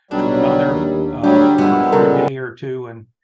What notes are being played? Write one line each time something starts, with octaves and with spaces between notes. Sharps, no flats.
B1 F#3 G3 D4
D#2
D2 F#3 G3 D4 G4
G2 A#2 G#3 B3 E4
C#3 F#3 G3 A4 A#4